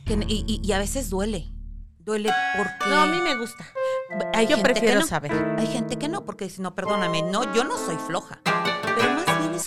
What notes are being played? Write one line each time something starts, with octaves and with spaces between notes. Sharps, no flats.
D1 E2 A2
C#4 F#5
D5 F#5
C5
F3 E5
D#3 A3 E4
G3 A4 D#5 C6
C#4 D#4
A3 C4 A4
F3 G#3 G4 C5 E5
D5 F#5
A3 G4
D4 F#4 G#4 B4 E5 G5
E3 G3 G4 C#5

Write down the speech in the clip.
Que, y, y- y a veces duele. Duele porque... No, a mí me gusta. Hay Yo gente prefiero que no. saber. Hay gente que no, porque dice, no, perdóname, no, yo no soy floja. Pero más bien es